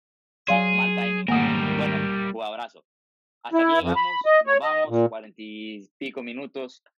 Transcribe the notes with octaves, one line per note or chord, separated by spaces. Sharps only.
F#3 G#4 D5 F5 G#5 C6
G#2 D#3 G3 A3 A#3 A#4 F#5 D#6
E4
F2
B5
D#5
C#5
D#5
A#2